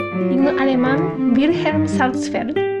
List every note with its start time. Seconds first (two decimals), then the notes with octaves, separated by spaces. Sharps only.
0.12 F#3
0.43 F#4
0.74 E3
1.19 C4
1.53 D#3